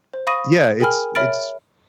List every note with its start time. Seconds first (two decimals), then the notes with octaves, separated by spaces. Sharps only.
0.13 C5
0.27 F5 B5 C#6 D#6 A#6 D#7
0.80 G#4 A#4 G5 G#5 B5 F6
1.15 C#5 E5 B5 F6 A6 D7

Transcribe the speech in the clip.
yeah, it's it's